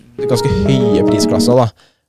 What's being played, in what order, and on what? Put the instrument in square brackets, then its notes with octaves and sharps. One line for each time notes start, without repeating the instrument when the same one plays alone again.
[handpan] G#4
A#4
G3
E5
G#4
D#4
E5
A#3
A#3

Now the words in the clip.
ganske høye prisklasser, da.